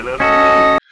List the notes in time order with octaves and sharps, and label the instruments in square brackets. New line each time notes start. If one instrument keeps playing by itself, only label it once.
[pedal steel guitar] C#4 F#4 A4 [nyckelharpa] D#5